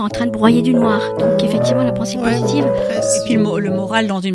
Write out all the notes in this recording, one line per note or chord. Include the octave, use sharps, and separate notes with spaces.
A2
E3 G#3
C5
A2 A4 B4
E3 G#3 B4 C#5
B2 D5
D#5
C5 D5
G3
B2 G4 A4
A4 B4
G3 B4 C#5
C5 D5
A2 C#5 D#5
E3 G#3
A2